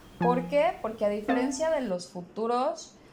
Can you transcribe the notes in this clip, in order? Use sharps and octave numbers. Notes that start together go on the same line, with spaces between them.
F3 G#5
C4 D#5 F5 A5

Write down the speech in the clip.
¿Por qué? Porque a diferencia de los futuros,